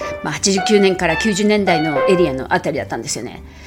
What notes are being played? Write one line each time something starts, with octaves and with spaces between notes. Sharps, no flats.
D5
F#5
A5
F#5
C5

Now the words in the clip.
まあ、89年から90年代のエリアのあたりだったんですよね。